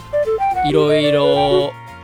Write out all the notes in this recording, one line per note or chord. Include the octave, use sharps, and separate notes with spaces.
D5
A4
G5
F#5
G4
D#5
D5
B4
G5
F#4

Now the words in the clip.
ういろいろ